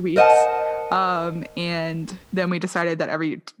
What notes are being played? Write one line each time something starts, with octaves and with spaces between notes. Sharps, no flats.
A#4 C5 D#5 E5 F#5 A5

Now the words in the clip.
weeks, um, and then we decided that every